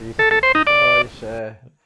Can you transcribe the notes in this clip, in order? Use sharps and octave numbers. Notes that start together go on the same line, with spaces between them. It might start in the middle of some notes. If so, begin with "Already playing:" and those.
A4
A4
C5
D#4
D5